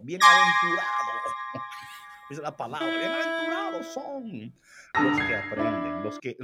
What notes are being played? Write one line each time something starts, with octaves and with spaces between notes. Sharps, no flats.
G#5 C6 D6 G#6 A#6
E4
G2 D3 A5 D#6 E6 A#6
G#6 C7
D4 E4